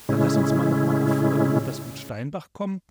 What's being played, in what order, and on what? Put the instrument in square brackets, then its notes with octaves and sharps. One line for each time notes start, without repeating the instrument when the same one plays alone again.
[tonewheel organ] A2 C#3 G#3 C#4 E4